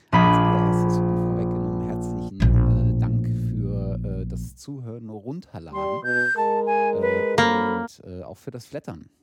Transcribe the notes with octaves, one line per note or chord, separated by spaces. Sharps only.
A#1 A#2 G#4 B5
A#1 A2
G3 C6
B2 G6
G#3 A#4 A5
G#5
B4
F2 F#3 A#3 A4 B5